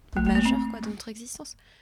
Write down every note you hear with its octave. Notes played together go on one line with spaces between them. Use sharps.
A3
A3
A#3
C4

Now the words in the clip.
majeur quoi, dans notre existence.